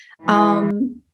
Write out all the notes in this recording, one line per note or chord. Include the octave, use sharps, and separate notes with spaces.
E3